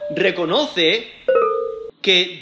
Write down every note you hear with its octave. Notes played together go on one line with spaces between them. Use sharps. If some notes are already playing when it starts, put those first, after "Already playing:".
Already playing: D5
C5
A#4
A4